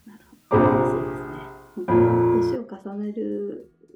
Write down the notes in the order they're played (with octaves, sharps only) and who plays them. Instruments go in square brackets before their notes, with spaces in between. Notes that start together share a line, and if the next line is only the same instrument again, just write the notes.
[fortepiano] A#1 C3 G#4 C5 A#5 D6
F2 A#2